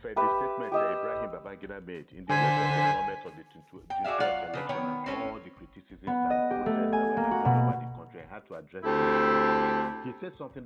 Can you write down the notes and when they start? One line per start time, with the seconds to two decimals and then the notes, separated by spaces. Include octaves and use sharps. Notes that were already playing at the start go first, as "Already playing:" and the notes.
0.16 G4 B4 E5
0.72 G4 D#5 E6
2.29 D3 C5 G#5 B6
3.90 G5
4.04 F#4 G#4 D5 E5 F5
4.20 F#3 F4 D5 F5 F#5
4.53 C#3 D4 B4
4.69 D#3 B3 C#5 G5
5.06 C4 C#4 B4 C#5
6.07 B3
6.30 D#5
6.51 G4
6.66 A3
6.93 G#5
7.17 A#3
7.31 F#4
7.45 B2
8.84 D2 A3 C4 E4 G4 A4